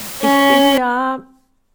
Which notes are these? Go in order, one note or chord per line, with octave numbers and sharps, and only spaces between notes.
C#4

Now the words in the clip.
Ich bin ja